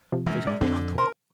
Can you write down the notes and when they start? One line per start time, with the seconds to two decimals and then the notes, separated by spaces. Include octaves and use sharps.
0.12 C3 F3
0.26 F#2 E3 G#3
0.47 G#3 D5
0.61 F2 D3 C4
0.98 A#4 C5